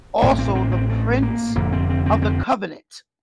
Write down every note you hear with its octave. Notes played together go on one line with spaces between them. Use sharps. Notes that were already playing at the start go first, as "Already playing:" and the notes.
A1 A2 A#3
C4
C4
C4
A3
A#3
F1 F2 D3 A#3
C4
C4
C4
C4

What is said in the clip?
also the prince of the covenant.